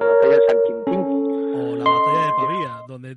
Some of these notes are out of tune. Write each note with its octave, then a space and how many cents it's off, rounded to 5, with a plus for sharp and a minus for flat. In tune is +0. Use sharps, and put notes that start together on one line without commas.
A#4 -5 C#5 +15
C#4 +0 A4 +0
D#5 +0 C6 +0